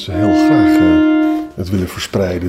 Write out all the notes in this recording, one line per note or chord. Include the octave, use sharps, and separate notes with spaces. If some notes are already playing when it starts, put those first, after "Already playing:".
D#4 F4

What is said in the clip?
ze heel graag uh, het willen verspreiden,